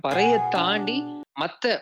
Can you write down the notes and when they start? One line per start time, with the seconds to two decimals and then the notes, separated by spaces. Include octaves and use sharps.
0.11 B2 B3 G#4
0.55 D4